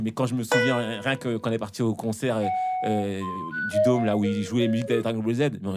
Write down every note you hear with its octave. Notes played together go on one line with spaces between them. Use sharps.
B4
F#5
C6
F#6
D#5
F5
A#4
C#5
G#4